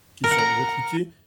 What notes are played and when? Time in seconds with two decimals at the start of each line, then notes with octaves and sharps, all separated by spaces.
0.24 A#4
0.31 F#5
0.38 A#5